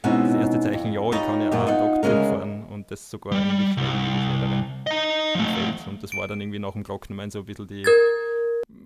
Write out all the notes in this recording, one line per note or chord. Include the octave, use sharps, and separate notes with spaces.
G#2 B2 C4 C#4 D#4 E4
F2
D#4 F4 G4 B4 C#5 D#5
F#2 A#2 G4
D#4 F4 F#5
D2 C#3 G#3 C#4 A#4
G3
C2
D#5 A#5
F3 A3
D7
A#4 G#6 A6